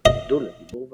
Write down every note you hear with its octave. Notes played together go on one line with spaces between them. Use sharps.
D#5